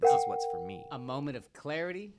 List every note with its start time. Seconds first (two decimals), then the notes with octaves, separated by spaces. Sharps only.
0.03 A#4 F#5 G5